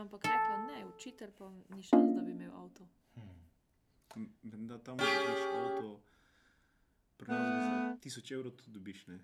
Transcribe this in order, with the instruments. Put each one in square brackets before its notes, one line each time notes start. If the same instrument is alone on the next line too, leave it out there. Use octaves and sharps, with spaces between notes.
[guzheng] A4
[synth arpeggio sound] A#3 C#4 D4 F4 D#5 F5
[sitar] C#4 G4 G#4
[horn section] A3 B3